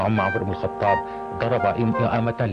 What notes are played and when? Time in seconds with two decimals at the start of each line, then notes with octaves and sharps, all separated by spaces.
0.16 A#3 G4 G5
0.87 A#5
1.58 F5
1.93 C5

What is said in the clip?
عمر عمر بن الخطاب ضرب أمة